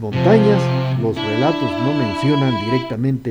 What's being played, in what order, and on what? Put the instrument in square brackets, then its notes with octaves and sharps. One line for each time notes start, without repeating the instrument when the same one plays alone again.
[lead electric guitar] C3 [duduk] F3
[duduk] D4 [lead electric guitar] E4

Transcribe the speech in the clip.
montañas. Los relatos no mencionan directamente